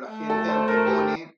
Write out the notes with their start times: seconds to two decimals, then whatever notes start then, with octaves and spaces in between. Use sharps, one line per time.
0.10 A3
0.30 A4
0.49 C5
0.68 A#4
0.87 G4